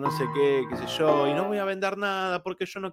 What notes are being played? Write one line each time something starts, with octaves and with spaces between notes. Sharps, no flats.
D#3 B5 C6
A#1
C#4 E4 F#4 G#4 D5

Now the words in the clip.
no sé qué, qué sé yo, y no voy a vender nada porque yo no